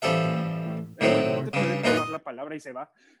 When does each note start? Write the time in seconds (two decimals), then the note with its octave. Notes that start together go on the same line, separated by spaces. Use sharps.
0.02 A1 F3 G3 A4 E5
1.01 A2 D#3 F#3 C4
1.53 G2 C#3
1.84 F#2 A#2 D#4 F4 B4
1.96 D#5